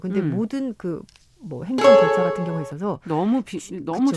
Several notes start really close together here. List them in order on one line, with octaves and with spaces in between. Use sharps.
G#4 A4 C#5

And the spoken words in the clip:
근데 음. 모든 그뭐 행정 절차 같은 경우에 있어서 너무 비, 너무 그쵸?